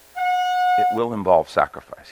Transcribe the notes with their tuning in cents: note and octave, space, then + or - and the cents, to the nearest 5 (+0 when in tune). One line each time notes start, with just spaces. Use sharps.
F#5 -30